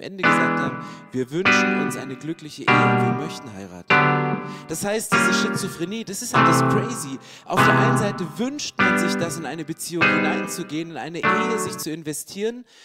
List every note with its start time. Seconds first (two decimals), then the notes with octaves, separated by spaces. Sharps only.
0.23 E3 G#3 B3 D4
1.45 G3 B3 D4 F#4 B4
2.68 B2 G3 A#3 D4 G4
3.90 D3 F#3 B3 D4 G4
5.12 G3 A#3 C#4 F4
6.34 C3 E3 A3 C4
7.57 C3 E3 G#3 B3
8.79 G3 B3 D4
10.01 G3 B3 D#4 G#4 C5
11.23 F#3 A3 D4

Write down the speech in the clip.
Ende gesagt haben, wir wünschen uns eine glückliche Ehe und wir möchten heiraten. Das heißt, diese Schizophrenie, das ist halt das Crazy. Auf der einen Seite wünscht man sich das, in eine Beziehung hineinzugehen, in eine Ehe sich zu investieren,